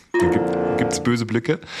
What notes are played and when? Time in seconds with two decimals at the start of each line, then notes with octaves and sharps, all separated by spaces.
0.14 F4
0.19 F2 D3 F3 A#3 D4 E4